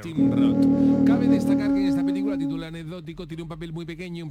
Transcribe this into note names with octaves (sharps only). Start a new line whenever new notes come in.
D#1 C#4